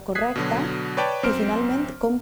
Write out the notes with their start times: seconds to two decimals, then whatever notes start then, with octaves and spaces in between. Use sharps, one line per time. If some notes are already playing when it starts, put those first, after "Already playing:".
0.15 D#6 F#6 G#6 B6 C7
0.36 B2 D3 F#3
0.97 B4 C#5 D5 G5 A5
1.23 F#2 C4 C5 F6 D7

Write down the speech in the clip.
correcta i finalment com